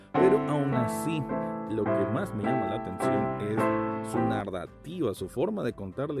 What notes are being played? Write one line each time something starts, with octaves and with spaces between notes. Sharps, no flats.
D3 C4 E4 A4
E3 A3 E4
E3 A3 E4 C5
A2 G3 E4 C5 E5
A3 E4 G4
C3 G3 C4 E4 G4
A2 A3 E4 C5 E5
A2 E3 C4 G4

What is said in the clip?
pero aún así lo que más me llama la atención es su narrativa, su forma de contar la